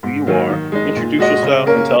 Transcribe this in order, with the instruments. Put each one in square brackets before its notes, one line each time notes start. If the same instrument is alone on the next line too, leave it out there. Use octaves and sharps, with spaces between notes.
[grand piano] G#2
D#3 F#3 A#3
D#3
G#3 D#4
A#2
G#3 F#4 D#5
C#3
A#3 C#4 A#4